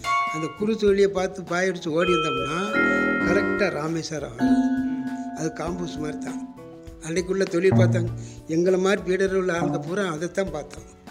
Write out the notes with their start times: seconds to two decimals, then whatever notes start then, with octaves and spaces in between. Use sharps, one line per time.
0.04 F5 B5 C#6
2.01 A#4 E6 D#7 G7
2.38 C#5
2.73 E1 F6 A#6 C7
3.20 G2 F4
4.39 B3 C4 F5 A5 F#6 G#6
7.72 A#2
9.62 D3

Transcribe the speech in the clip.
அந்த குருசு வழியை பார்த்து பாயடிச்சு ஓடி வந்தோம்னா கரெக்டாக ராமேஸ்வரம் வரும் அது காம்பூஸ் மாதிரி தான் அன்றைக்குள்ளே தொழில் பார்த்தாங்க. எங்களை மாதிரி பீடரில் உள்ள ஆளுங்க பூரா அதைத்தான் பார்த்தோம்.